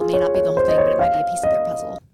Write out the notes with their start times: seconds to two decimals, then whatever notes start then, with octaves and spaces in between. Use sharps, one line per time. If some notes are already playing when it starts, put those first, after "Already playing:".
Already playing: F4 G#4
0.13 C#5
0.35 C#5
0.57 C5
0.68 D#5
0.78 C#5
0.99 F5
1.43 D#5